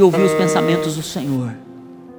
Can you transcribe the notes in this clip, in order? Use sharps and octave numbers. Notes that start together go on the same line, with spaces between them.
E3
D#3